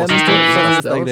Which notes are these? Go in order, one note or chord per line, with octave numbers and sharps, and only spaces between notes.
D#3
E3